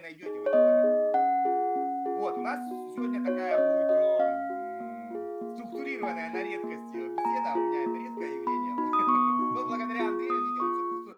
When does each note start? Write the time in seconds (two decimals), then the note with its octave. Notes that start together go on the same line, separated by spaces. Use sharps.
0.23 D#4 G#4
0.46 C#5
0.53 B3 D#5
0.83 D#4 G#4
1.14 C#4 F#5
1.45 F4 G#4
1.76 C#4
2.06 F4 G#4
2.37 B3
2.67 D#4 F#4
2.97 B3
3.27 D#4 F#4 C#5
3.51 D#5
3.58 C#4 C#5
3.89 F#4 D#5
4.19 C#4 F5
4.50 F#4
4.80 A#3
5.10 F4 G#4
5.41 A#3
5.72 F4 G#4
6.02 A#3 G#5
6.33 F4 G#4
6.64 A#3
6.94 F4 G#4
7.18 G#5
7.25 A#3 A#5
7.55 F4 G#4
7.86 A#3
8.17 F4 G#4
8.47 B3 B5
8.78 D#4 F#4 B5
8.93 D#6
9.07 B3 C#6
9.39 D#4 F#4
9.70 B3
10.00 F4 G#4
10.30 B3 D#6
10.60 F4 G#4 C#6
10.91 A#3